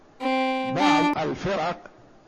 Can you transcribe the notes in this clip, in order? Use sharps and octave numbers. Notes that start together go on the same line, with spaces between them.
C4
D4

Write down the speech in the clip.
بعض الفرق